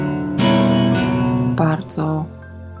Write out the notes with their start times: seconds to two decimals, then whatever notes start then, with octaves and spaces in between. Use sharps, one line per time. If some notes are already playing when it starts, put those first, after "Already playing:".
Already playing: D2 D3 F#3
0.38 B2 G3 A#3 C#4 E4
0.95 C#2 B2 F#3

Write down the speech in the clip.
bardzo